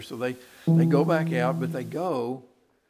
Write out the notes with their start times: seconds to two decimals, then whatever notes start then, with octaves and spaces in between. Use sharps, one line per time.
0.67 E3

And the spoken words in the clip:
So they, they go back out, but they go